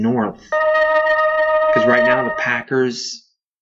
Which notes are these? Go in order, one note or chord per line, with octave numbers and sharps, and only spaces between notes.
D#5 A#5